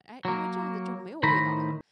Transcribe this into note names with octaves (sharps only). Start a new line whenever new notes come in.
F#3 A#3
A2 D#3 C5 A#5 B5